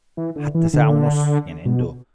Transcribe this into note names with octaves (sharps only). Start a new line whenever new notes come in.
E3
D3
E3
D3
B2